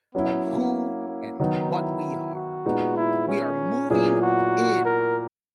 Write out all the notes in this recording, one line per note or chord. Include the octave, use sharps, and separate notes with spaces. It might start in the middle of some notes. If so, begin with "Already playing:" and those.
F#3 B3 C#4 E4
A#3
A#3
D#3 F#3 B3 D#4
E4
F#4
A#2 G#3 B3 D#4
E4
C#4
A#2 F#3 B3 E4 G#4
F#4
A#4